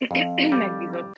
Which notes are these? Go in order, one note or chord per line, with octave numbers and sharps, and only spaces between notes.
F2
G3
G3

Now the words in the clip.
megbízott